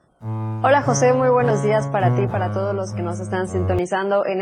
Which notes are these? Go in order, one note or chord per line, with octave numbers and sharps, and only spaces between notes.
A2
C#3
C#3
B2
G#2
G#2
F#2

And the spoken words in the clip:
Hola José, muy buenos días para ti, para todos los que nos están sintonizando en